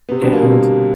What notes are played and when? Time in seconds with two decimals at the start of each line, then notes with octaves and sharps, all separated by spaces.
0.09 B3
0.11 C3 C4
0.22 B2 D3 G3 B3
0.33 A#3
0.42 C3 C4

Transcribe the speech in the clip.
and